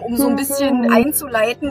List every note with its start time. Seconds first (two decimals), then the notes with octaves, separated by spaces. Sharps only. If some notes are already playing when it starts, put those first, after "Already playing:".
0.19 C#4
0.50 C#4
0.73 B3
0.80 A#3